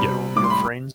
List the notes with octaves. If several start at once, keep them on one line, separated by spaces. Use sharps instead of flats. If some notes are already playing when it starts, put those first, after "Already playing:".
Already playing: C3 G3 B5
A2 G3 D6
C6
B5